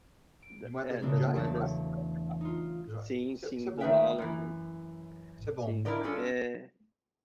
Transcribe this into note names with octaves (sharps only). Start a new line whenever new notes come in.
D7
C#3 G#3 A3 D4 A#4
E1 F#3 D4 C#6 A6
D#4 F4
D#3 A3 G#4 B4 E5 G5
F#2 E3
D4 E4 F4 A#4 D5 D#5
G3 G#3 C#4 D4 F4 A4